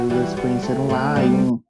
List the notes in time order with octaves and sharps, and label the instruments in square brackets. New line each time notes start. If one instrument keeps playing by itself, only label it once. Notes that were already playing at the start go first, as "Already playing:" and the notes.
Already playing: [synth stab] F#4
[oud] E3 G3
G3 B3
A3 C4
A3 C4
G3 B3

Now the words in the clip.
os dois se conheceram lá e um